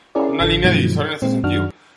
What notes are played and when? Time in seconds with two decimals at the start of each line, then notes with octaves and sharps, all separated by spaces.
0.15 C#4 E4 G#4 A#4 D5
0.40 A1 D3 A4
0.64 G2 B2 D#3 F3 F#3 G#3
1.22 A#2 G#3 C4
1.43 F#2 D#3 D4 F#4 F6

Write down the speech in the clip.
una línea divisoria en ese sentido.